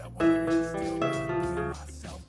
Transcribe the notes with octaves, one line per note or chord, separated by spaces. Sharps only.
E3 E5
E3
G3
C#3 E5
F3
C#3